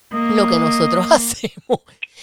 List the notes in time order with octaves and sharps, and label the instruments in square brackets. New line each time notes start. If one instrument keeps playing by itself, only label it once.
[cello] A#3 [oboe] D#5